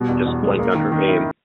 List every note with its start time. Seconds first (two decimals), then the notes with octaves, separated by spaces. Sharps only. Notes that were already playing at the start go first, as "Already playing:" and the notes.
Already playing: B2 G3
0.09 E2
0.26 E2
0.43 G#3
0.59 A#3
0.75 D#3
0.92 D#3
1.08 E4